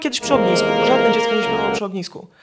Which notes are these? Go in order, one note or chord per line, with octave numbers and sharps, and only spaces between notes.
E2 C3 F3 G#3 A#3 A#4
C#2 B2 F#3 A3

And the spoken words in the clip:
kiedyś przy ognisku. Żadne dziecko nie śpiewało przy ognisku.